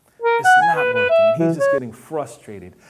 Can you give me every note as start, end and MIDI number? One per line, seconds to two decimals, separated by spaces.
0.22 0.38 70
0.45 0.60 78
0.62 0.73 80
0.75 0.93 71
0.93 1.07 71
1.10 1.31 76
1.38 1.52 52
1.59 1.76 73